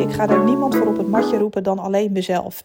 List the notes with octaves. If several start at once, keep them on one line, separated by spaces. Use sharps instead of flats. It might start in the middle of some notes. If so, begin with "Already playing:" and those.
Already playing: C#3 G#3 D4 A4
A3 D4 F#4 C#5
A3 E4 B4
B3 D4 G#4 B4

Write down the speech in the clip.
Ik ga daar niemand voor op het matje roepen dan alleen mezelf.